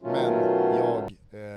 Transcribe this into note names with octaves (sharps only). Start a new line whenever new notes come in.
B2 D#3 F#3 A3 C#4 F4